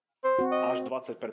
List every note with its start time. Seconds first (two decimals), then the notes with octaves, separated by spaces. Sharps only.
0.24 C5
0.39 C4 F#4
0.52 D#5